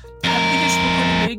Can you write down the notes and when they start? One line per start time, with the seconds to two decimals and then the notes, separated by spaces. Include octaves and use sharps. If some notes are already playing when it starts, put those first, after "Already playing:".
0.24 F2 A#4